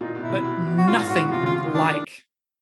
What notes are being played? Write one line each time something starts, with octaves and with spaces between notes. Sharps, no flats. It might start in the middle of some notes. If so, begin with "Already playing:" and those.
A#2 D#4
B2
E4
C3
B2
B2
F#4
A#2 F4
G#2
A2 F#4
B2
C3 F4
C#3
F4
D#3
D#3 D4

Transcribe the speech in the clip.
but nothing like